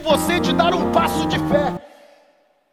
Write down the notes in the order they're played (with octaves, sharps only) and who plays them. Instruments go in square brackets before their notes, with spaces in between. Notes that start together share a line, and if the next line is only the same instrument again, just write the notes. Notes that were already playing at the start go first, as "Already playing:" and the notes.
[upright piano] F2 D#4
F2
A#3
F3 C4
F3
G3
F2 A#3
F2
D#3
D#2
D#2 F3